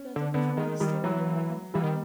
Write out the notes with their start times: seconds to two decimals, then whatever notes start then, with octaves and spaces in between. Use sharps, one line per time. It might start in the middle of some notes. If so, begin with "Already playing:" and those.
Already playing: C#4
0.16 D3
0.34 D3 B3
0.57 D#3 G#3
0.80 D#3 G3
1.04 E3 F#3
1.74 E3 G3
1.84 D#3